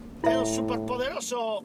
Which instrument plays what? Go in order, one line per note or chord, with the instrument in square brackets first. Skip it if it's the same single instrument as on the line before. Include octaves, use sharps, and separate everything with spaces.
[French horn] A2 [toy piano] E4 E5